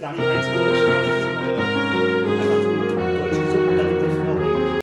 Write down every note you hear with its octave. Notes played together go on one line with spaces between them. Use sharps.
C3 A#4
C3
F3
C4
C3
C3
F3
C4
G#2 A#4
C#4
F#3
A#3
G#2 G#4
C#4
F#3
A#3
F2 F#4
A#3
D#3
F#3
F2
A#3
D#3
F#3
D#2 G#4
C4